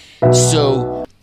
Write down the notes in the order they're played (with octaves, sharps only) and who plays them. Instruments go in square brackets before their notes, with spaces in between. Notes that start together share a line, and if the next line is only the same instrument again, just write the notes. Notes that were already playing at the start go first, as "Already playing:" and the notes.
[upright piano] B1 B2 B4 E5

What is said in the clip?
So,